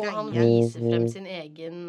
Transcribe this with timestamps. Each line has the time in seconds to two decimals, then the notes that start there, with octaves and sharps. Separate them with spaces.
0.34 A#2
0.77 A#2